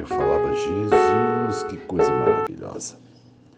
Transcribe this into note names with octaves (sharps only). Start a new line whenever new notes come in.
F#4
G#4
F#4 A4
F#4 A4
A4